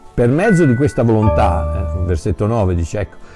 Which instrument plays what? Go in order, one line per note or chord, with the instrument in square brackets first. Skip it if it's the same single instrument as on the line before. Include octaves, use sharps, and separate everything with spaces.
[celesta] F#6 B6
[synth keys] D#2 D6 [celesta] D5 A5